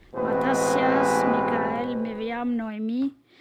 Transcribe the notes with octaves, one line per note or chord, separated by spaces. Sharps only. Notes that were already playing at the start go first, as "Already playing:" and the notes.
A1 B2 G#3 C4 B4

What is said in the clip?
Mattathias, Michael, Myriam, Noémie,